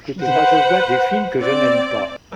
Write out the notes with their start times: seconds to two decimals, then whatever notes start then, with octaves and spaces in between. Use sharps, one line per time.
0.20 B4 C5 F#5
1.39 C4 D5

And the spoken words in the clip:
écoutez, moi je vois des films que je n'aime pas.